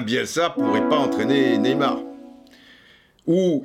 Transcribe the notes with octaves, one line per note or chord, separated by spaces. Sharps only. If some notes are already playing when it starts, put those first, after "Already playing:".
B3 C#4 E4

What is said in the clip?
Bielsa pourrait pas entraîner Neymar. Ou